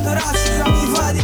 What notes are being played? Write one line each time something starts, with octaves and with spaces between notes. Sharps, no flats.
G4 D5
B1 G#3 G4 D5 B5 D#6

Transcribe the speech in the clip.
toracica Mi va di